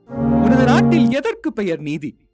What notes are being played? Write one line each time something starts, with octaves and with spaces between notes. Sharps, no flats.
D#2 C#3 A#3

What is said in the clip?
உனது நாட்டில் எதற்கு பெயர் நீதி?